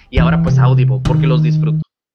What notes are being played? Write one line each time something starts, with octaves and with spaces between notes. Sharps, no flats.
E3
C3
D#3